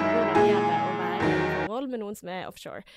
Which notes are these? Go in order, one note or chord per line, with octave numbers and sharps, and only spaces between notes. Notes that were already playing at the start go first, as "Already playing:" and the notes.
Already playing: F#2 D#3 G#3 E4
A#2 G#3 G#4
E2 D#3 F#3